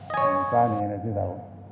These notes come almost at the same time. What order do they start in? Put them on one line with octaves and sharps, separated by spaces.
D#5 G#5 C#5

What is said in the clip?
စားနေလည်းဖြစ်တာပေါ့